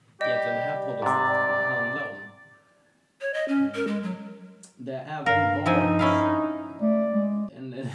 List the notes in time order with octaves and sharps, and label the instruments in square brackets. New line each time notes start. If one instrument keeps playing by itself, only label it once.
[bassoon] G3 [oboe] G4 [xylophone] D#5 G5
[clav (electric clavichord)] G#2 C3 [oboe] D5
[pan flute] C#5
D#5
C#4
A#4
G#3
F#3
[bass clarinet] G2 [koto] A#4 [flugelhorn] F5
[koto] F3 C4 G#5 [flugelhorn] D#4
[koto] C#4 E4 F5
[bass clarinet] A3 [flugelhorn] D5
[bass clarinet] G#3